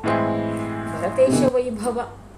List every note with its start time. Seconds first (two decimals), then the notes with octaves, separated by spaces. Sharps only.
0.04 A2 E3 G#3 C4 E4
1.27 C3
1.32 B2 D3 E3